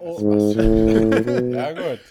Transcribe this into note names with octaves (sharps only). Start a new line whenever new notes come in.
G#2
A2
B2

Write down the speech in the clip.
Oh. was machst du denn ja, gut.